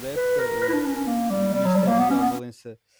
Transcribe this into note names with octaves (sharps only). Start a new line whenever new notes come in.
B4
A#4
B4
E4
D4
C#4
C#4
A#3
G3
G3
F#3
G3
A#3
B3
C#4
B3